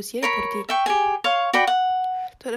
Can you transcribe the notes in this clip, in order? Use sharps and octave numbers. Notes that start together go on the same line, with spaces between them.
A#4 C#5 B5
E5 G5 C#6
G4 G#4 G#5
C#5 F5 C6
F#4 D5 G5 B5
F#5